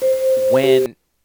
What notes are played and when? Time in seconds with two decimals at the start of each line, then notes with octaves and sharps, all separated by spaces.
0.02 C5
0.64 G4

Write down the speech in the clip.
when